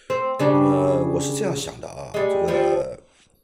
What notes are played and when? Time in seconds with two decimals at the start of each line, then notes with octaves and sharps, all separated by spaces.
0.10 C4
0.39 C#3 G3 D4
2.14 G3 G#3
2.48 F3 G3